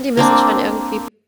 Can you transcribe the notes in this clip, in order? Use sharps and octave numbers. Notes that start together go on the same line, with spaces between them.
A#3 C4 D4